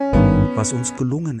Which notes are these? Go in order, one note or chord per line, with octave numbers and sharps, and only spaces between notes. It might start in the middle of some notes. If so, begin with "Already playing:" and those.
Already playing: C#4
G#1 G2 D#3 B3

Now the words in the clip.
was uns gelungen